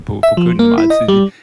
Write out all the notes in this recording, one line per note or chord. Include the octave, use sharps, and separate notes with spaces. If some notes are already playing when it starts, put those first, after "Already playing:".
E5
F3
A#3
E4
D#5
G3